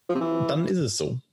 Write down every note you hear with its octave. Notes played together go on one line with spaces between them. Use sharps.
F3
C3
E3